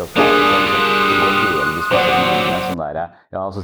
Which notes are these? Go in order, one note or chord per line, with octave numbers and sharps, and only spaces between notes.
G3 A#3 D4 F4 G#4 C6 D#6 F#6
A#2 F#3 C5 D5 F#5